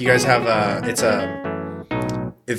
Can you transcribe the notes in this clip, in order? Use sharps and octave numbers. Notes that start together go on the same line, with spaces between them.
B1 A2 E3 B3 F#4
G#4
F#4
G#4
F#4
B1 A2 E3 B3 E4
C#4
B3
F#2 E3 A3 C#4
B3
C#4
F#2 E3 A3
B1 A2 F#3 D#4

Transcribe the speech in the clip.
you guys have a, it's a, it